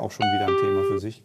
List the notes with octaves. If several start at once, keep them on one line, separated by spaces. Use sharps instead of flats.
F#5
G4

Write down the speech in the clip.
auch schon wieder ein Thema für sich,